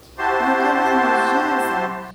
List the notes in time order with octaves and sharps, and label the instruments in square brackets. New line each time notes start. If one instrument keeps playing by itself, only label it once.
[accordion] E4 F#4 G4 C5 A5 C6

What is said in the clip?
E o que eles nos dizem